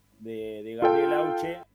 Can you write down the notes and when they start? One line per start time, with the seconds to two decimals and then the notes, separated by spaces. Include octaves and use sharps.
0.82 F4 A4 G5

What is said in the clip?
de, Gabriel Auche.